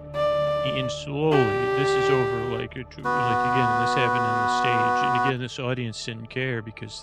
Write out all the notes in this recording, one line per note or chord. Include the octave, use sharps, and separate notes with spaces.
D5
G4
B3 F#4 B4